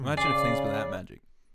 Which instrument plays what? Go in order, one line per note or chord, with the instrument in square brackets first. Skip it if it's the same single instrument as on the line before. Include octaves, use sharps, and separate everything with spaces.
[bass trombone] C#3 [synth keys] D5 A6 [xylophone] G#5 D6 C7